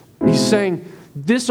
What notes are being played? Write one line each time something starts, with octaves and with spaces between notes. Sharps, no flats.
B2 G#3 C4 E4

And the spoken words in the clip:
he's saying, this